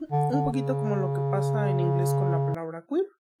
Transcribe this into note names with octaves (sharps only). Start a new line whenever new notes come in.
D3
D3
C#3